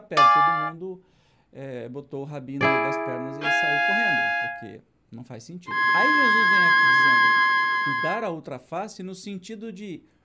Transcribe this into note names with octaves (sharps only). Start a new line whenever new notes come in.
D5 F5 G#5
E4 G#4 D5
F5 G#5
C6 G#6